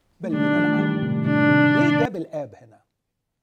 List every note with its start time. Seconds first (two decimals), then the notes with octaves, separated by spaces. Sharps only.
0.24 A3
0.33 D#3 G3 D4
0.56 F3 A3
0.79 D#3 G3
1.02 A2 C3
1.25 A2 C3 D4
1.48 C3 D#3